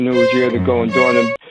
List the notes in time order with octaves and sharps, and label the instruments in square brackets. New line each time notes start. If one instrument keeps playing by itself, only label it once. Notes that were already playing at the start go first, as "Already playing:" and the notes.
[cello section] C5
F#2
C#5